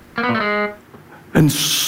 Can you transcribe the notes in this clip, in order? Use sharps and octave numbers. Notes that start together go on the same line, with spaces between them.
A#3
B3
A#2
A3
G#3